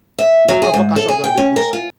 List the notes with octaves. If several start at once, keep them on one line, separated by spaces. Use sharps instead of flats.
E5
F#3
G#4
G#2
A4
G#4
G5
C#4
A#4
F4